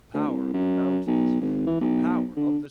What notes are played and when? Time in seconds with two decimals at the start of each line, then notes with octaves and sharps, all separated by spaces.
0.13 D2
0.27 C2
0.53 F#2
1.07 B1
1.41 G#1
1.67 E3
1.81 B1
2.37 D3